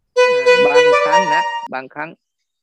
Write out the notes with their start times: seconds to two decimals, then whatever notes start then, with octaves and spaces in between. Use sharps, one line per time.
0.16 B4
0.46 B4
0.74 B4
0.92 D5
1.12 A#5
1.31 A#5